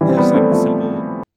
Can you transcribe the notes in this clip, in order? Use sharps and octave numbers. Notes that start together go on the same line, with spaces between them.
E3 G3
C4
G3 B3
A3 C4
F3 A3